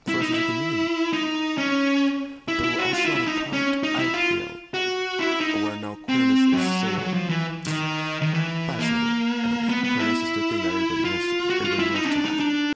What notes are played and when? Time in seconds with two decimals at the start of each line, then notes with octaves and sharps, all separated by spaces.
0.08 E4
0.21 D#4
0.34 E4
1.13 D#4
1.58 C#4
2.48 E4
2.63 E4
2.78 F#4
2.93 F4
3.05 E4
3.15 E4
3.27 D#4
3.53 C#4
3.83 D#4
3.99 E4
4.14 F4
4.74 F#4
5.19 E4
5.40 D#4
6.09 C4
6.53 F#3
6.98 F#3
7.13 F3
7.29 E3
7.67 D#3
8.22 D#3
8.34 E3
8.79 A#3
9.69 B3
9.84 B3
9.99 E4
11.05 F4
11.50 F#4
11.64 F4
11.79 E4
11.95 D#4
12.05 C#4
12.09 D4
12.25 D#4
12.40 D4